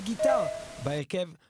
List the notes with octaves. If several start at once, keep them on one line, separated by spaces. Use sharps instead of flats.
D#5
E5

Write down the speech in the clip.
guitar בהרכב